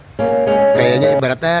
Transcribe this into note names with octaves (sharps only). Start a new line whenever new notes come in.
A#3 C#4
G#3 C#4
C#3 D#4
C#3 C#4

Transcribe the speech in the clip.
gitu Kayaknya ibaratnya